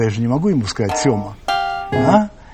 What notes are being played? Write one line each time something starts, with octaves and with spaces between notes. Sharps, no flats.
D3 D#3
G4 F5
D#1 C3 G#4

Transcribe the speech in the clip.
я же не могу ему сказать Сема, а?